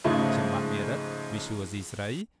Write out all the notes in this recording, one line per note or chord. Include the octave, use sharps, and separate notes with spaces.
G#2 C#3 F3 G#3 A3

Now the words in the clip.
ខ្ញុំបាទមេរិត Visual C ស្រី